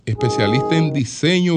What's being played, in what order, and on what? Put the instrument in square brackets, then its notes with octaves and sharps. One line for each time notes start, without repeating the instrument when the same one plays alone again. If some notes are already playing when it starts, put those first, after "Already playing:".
[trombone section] G#1 F#2 D#3 G#4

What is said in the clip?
especialista en diseño